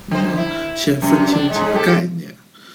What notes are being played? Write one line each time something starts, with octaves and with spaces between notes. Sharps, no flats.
D3 C5
E4
F#2 C3
C4 D4
G#2 G#3
G4 A4